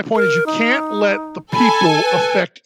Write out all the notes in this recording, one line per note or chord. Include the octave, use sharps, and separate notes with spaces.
A#4
D#4
A4 G#5 B5
B4